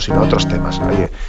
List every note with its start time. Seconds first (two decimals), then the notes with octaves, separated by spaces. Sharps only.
0.10 F#2 D#3
0.80 F#2 C#3